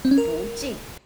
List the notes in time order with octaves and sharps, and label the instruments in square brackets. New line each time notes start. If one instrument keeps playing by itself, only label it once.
[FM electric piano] C4
C#4
A#4